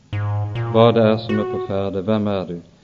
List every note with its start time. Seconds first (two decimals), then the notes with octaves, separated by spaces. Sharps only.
0.13 G#2
0.55 A#2
1.29 F#4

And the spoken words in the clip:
hva det er som er på ferde, hvem er du,